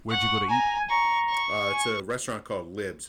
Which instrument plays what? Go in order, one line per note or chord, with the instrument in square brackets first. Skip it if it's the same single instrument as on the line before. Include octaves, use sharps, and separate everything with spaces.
[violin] F#5 [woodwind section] C#6
[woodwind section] C#6
[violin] G#5 [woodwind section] A#5
[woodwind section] G#5
[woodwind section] A#5 [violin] C#6
[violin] C#6
[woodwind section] G#5